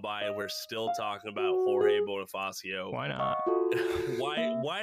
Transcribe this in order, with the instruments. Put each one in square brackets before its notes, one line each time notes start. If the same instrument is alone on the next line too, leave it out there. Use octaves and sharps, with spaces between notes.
[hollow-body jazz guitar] D#5
F5
[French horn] F#4
[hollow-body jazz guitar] G#4
[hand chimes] D#5 F5 F#5 C#6
F4 F#4 A4
A#3 E5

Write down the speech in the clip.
by and we're still talking about Jorge Bonifacio. Why not? why why